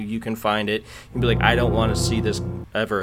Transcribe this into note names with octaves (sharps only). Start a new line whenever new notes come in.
B1 F#2 B2 E3 F3